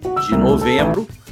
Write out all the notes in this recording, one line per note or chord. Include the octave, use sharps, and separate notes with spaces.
F#4
E6
C2
D2
A4
A1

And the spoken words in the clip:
de novembro